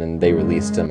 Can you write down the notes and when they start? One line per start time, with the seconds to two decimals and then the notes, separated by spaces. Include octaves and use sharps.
0.18 F#2 C#3 G#3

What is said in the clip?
and they released him.